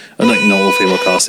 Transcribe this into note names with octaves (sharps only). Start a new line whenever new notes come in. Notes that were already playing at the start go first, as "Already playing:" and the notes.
B4
B4